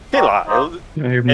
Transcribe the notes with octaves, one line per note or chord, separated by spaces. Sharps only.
F#4 A#4 D5 G5
D#4 G4 C5 F5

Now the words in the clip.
Sei lá, eu, E-